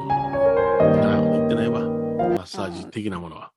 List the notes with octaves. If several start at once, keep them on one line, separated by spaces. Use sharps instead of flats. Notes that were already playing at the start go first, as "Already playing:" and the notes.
Already playing: C#3 G3 C#4 A#5
G#5
C#5
A#4
C5
G2 D#3 G3 A#3 D#5
F3 F5